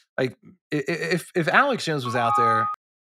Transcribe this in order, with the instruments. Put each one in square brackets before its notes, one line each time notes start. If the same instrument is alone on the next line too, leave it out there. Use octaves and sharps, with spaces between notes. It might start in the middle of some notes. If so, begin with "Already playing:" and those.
[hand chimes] C#6
G#5
D#6